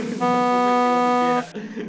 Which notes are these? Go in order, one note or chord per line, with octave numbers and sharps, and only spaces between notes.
B3